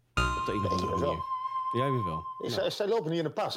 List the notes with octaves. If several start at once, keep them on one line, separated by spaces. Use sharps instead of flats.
B1 C6 D#6 F6